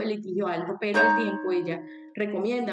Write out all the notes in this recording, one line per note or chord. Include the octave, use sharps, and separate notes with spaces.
D#4 C5 C#5 A#5